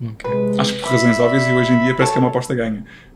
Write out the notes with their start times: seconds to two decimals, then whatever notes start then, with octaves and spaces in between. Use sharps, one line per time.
0.24 C3 G#3 B4
0.84 E5 B5
1.20 D5
1.99 A4 C#5 A5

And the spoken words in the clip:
Ok. Acho que por razões óbvias e hoje em dia parece que é uma aposta ganha.